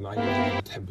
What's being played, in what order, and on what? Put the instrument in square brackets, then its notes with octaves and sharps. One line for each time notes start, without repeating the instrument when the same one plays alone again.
[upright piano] A#3 [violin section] C4 E4 G4
[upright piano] B3
A#3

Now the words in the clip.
معينة هي بتحب